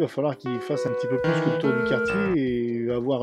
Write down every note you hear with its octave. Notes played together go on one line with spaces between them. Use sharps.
F#4
B4
D#3 E3
A3 A#4
A1 E7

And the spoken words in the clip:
va falloir qu'il fasse un petit peu plus que le tour du quartier et avoir